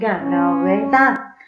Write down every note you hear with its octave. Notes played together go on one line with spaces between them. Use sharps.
C#4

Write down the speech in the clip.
cảm nào với anh ta.